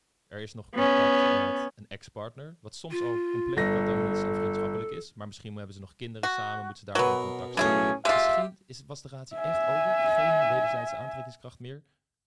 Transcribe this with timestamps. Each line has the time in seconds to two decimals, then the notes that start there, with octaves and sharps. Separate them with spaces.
0.75 B3 C#4
2.91 F4
3.57 G1 A4 A#6
6.23 F#4
6.95 B2 F#3 B3 A#4
7.57 B1 A2 C#3 C#4 E4 G#4
8.05 G#3 F4 G4 E5
9.36 E5 G#5